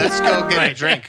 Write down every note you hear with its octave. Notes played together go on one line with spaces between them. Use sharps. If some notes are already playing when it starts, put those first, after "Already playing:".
Already playing: G3 A#3 F4
G4
D#4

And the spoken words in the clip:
Let's go get a drink.